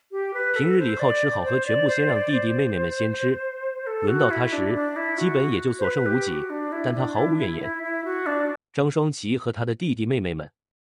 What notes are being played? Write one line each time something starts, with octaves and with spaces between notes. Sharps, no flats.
G4
B4
A4
C5
D5
C5
D5
C5
D5
C5
A4
F#4
E4
D4
D4
E4
F#4
C5
B4
G4
F#4
D4
E4
D4
E4
E4
E4
E4
F#4
D4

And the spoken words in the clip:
平日里好吃好喝全部先让弟弟妹妹们先吃，轮到他时，基本也就所剩无几，但他毫无怨言。张双奇和他的弟弟妹妹们